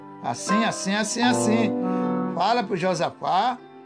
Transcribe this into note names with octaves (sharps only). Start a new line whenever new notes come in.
E4 C5 D#5
A#2 B3 A5
F#3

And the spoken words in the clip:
Assim, assim, assim, assim. Fala para o Josafá